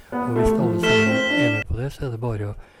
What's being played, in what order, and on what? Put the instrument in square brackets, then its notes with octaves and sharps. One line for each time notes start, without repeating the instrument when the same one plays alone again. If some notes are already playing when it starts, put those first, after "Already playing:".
[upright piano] B3
A3
F3
[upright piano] A3 [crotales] F6 B6 E7 G7
[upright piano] C4
D4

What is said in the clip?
Og hvis alle sammen er med på det, så er det bare å,